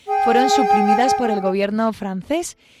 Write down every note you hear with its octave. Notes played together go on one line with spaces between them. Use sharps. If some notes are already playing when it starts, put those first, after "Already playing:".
G#4 G5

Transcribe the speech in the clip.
fueron suprimidas por el gobierno francés.